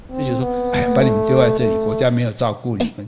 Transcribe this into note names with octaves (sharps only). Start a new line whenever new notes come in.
C4
B3
A3
A3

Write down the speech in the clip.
就觉得说，哎呀，把你们丢在这里，国家没有照顾你们。